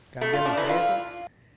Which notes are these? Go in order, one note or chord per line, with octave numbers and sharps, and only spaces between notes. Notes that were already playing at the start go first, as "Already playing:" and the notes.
A3
F4
D4
E3
F4